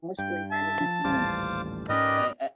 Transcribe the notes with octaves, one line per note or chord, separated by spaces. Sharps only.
G2 G5
E5 A5
F3
D#1 A1 G3 C5 F5 D6
G#2 B3 C#4 G4 A#4 B4 D5 D#5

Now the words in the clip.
مش كويسة على المسلمين. آه،